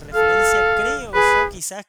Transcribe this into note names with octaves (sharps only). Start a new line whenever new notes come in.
A4 F5
G#4 B4